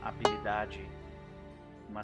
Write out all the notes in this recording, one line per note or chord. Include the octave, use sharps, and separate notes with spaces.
G#4